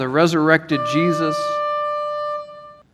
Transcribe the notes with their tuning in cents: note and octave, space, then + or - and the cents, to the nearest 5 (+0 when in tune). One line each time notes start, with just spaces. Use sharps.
D5 +20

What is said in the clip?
the resurrected Jesus